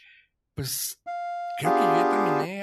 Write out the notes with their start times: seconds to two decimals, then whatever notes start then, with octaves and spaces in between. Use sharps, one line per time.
1.07 F5
1.64 B3 D4 F4 G4 G#4 F5